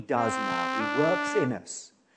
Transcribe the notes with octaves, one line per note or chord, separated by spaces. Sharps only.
C4
D4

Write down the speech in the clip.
does now. He works in us